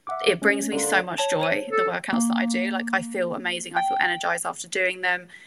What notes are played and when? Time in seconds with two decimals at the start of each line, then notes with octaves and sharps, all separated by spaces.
0.07 E5 F#5 D6
0.42 G#3 C#4
0.72 D3 A#3 F4
1.18 C#5 A5
1.40 C5 C#5 D#7
1.71 A4
2.13 A#3
3.76 G5